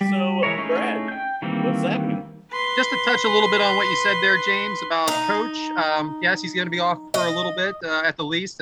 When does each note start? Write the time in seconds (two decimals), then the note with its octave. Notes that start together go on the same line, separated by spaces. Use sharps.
0.01 G3
0.43 E3 G#3 E4 A#4 C#5
0.58 A3 C#4 D#4 E4 G#4
1.08 G5 G6
1.42 D#3 E3 G3 A#3 C4
2.52 B4 C6
5.08 D#4
7.14 D#5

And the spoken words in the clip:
so, Brad, what's happening? just to touch a little bit on what you said there, James, about Coach. Um, yes, he's going to be off for a little bit uh, at the least,